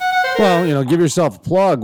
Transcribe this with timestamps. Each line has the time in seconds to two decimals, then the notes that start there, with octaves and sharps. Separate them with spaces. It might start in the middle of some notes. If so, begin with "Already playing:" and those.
0.01 F#5
0.12 F#5
0.24 C5
0.35 A#4